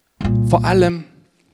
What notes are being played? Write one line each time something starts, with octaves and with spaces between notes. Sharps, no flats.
C2 A#2